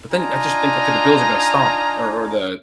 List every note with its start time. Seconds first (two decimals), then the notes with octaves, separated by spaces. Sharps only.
0.12 D4 D#4 F4 G#5 A#5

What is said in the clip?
But then I just think, okay, the Bills are going to stomp, or, or, the